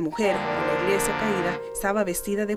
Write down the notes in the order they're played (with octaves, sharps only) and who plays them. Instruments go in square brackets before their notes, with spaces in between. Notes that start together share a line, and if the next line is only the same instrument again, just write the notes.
[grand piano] A#5
[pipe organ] F2 D3 A#3 D4 [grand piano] D5 G5
[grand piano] A#4 D5
C5
A#4 D5
A#4
A#4
A#4